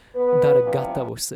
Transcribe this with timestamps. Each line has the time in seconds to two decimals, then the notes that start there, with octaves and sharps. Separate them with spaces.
0.15 B3 B4
0.62 E2 G2 C3 F3